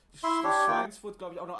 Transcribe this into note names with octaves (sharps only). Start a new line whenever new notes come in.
E4 E5 C6
D4 G4 C#5
A#3 F4 G5